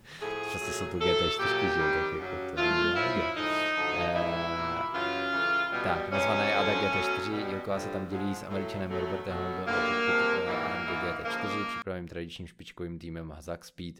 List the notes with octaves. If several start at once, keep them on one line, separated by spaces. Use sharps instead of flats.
A2 F3 A3 G#4
A#2 F#3 A3
A2 F#3 A3 A4
A#2 F#3 A3 G4
C3 D#3 G3
F#2 C#3 F#3
A#2 F3 A3 F4
F#2 C#3 F3 E4
A2 F3 G#3 D#4
F#2 D3 F3
A2 E3 G#3 E4
A#2 G3
F#2 C#3 E3 F4
C#3 E3 A3
B2 G3
C3 E3 G#3 C#4
F#2 D3 F3 A3
B2 F#3 A3
B2 G3
G2 D3 F3 A3
G#2 F3 G#3
A2 F#3 A3
B2 F#3 A3
B2 F#3 A3
G2 D3 F#3 A3 A#3
C3 F3 G#3
G#2 E3 G3 A#3
G#2 E3 G#3
C#3 F3 G#3 A#3